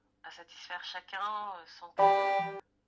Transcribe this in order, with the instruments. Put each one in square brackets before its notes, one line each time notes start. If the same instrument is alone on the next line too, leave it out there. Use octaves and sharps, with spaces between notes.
[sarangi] G4 [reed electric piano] D5 G5 B5